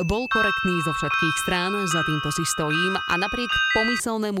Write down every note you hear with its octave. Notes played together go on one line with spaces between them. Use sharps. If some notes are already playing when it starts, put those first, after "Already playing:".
Already playing: E7
C#6 E6 G6
C#6 E6 G6 D#7
D#6 G6
D#6 G6 D#7
D#7
D#6 G6 F7
B6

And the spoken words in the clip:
bol korektný zo všetkých strán, za týmto si stojím a napriek pomyselnému